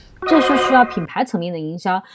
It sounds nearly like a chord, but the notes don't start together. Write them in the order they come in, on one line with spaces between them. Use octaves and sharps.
F#4 D#5 C5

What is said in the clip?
这就需要品牌层面的营销。